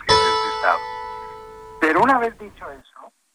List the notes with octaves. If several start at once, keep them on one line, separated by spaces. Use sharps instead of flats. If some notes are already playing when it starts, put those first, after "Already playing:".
A4 B4 B5